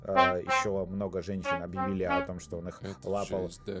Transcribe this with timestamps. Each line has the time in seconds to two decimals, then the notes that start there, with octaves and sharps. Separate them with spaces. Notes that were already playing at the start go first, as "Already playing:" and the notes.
0.16 C4
0.49 C4
1.44 C#4
1.77 C4
2.08 C#4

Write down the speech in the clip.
Э, еще много женщин объявили о том, что он их это лапал, жесть, да.